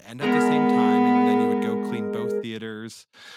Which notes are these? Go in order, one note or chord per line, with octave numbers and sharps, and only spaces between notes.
G#3 B3 G#4 A#4